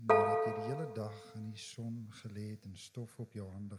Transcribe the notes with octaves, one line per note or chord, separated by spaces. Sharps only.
A4 F5 A5